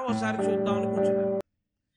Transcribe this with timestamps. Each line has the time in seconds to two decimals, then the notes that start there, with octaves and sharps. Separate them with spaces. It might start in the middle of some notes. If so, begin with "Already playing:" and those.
0.08 A2
0.38 G3 D4
0.67 A2
0.96 G3 D4